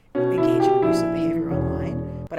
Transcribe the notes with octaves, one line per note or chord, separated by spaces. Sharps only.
B2 C#4
E4
B2
G4
A#1 E4
E3
E1 C#4
E1